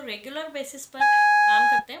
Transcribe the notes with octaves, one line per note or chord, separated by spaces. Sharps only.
G#5